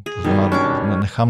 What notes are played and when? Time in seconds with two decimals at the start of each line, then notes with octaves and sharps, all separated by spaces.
0.06 G#4
0.24 B2 D#3 G3
0.52 C#4 D4 C#6 D6